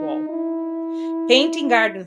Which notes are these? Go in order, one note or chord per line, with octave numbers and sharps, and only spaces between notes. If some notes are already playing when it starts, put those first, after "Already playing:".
Already playing: D#4
E4